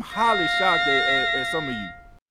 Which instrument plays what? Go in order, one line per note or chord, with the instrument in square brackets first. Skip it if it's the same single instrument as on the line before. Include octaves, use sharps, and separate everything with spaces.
[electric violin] F5 A#6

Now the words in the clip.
highly shocked at, at, at, some of you